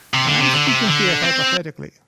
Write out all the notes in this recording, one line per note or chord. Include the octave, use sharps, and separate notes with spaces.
C3
D3
C3
D3
C3
D3
C4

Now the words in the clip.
And I'm speaking here hypothetically.